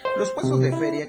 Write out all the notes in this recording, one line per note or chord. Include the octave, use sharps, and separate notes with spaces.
C5
C3
E4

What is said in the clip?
los puestos de feria